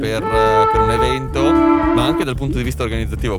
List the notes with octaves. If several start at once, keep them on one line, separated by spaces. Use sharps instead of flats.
A4
D4 E4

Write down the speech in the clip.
per, eh, per un evento, ma anche dal punto di vista organizzativo.